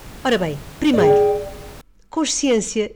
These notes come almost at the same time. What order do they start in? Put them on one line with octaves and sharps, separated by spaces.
D5 G#4 G5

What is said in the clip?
Ora bem, primeiro, consciência